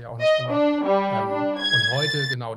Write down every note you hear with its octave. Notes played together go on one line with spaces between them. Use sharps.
D#5
D4
G3
D4
G#6
A6